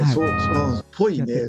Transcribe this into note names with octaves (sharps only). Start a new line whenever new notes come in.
F1 G#2 B2 D#5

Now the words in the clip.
はいそう、そう、ぽいね。